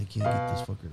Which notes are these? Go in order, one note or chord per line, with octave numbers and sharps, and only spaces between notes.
D#5
B2 F5